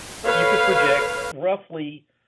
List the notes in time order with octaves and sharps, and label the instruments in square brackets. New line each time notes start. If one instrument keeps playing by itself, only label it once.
[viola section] A4 B4 C#5 F5